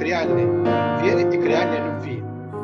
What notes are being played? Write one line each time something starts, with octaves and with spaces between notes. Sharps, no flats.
F3
A#3 D4
F3
A#3 D4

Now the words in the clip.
реальной вере и к реальной любви.